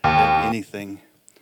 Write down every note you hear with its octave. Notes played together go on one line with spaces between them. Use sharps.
D#2